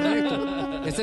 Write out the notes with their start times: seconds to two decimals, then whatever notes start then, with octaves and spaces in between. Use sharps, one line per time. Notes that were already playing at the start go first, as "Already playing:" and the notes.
Already playing: D4
0.26 C#4